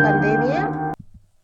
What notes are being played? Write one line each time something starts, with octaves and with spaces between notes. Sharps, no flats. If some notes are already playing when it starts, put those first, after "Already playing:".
Already playing: D#2 D3 G6